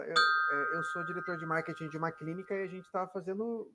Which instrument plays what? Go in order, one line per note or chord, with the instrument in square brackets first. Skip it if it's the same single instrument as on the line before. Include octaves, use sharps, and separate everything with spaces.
[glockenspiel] D#6 F6 G6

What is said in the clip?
Eu, é, eu, sou diretor de marketing de uma clínica e a gente estava fazendo